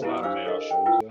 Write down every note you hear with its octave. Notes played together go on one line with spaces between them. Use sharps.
E4 G4 F5
D4 G4 C5 F5 D6 E6
A4 A#4 D#5
G5
E4 F4 B4 G5 E6